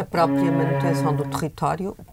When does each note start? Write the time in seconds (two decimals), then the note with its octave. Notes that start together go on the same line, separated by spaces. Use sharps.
0.17 C#3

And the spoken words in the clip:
A própria manutenção do território?